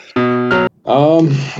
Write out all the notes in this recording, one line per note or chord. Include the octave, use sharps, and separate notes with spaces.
B2
F#3 F6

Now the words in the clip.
Um,